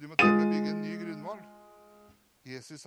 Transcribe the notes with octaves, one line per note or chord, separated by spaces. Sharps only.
G#3 F4 D#6 A6 D#7